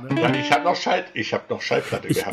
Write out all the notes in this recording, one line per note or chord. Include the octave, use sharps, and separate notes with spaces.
C#3
E4
E3
C3
D4